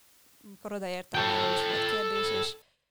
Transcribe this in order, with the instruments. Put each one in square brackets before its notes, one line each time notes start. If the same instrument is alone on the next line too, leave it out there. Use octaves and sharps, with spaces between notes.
[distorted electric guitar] A4 G5